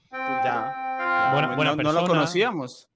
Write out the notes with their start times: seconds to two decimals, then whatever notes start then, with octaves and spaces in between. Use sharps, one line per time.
0.12 C4 G5
0.42 C4
0.70 C4
0.99 F4 F5
1.28 F4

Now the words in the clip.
Pulcro. Ya. ya. Buena- no, buena no lo conocíamos.